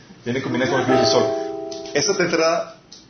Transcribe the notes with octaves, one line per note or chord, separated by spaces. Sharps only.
E4 G4 G#4 E5